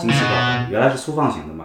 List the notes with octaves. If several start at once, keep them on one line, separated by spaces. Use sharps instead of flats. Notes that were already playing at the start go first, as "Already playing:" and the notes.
C#3
B2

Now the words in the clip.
精细化管理原来是粗放型的嘛。